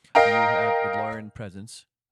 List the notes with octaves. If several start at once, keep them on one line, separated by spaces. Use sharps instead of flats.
A#4 D#5 F5 G5 A#5